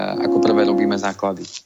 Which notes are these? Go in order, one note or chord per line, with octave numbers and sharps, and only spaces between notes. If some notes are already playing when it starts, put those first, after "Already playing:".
B3 C#4 D#4 F4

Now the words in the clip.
ako prvé robíme základy.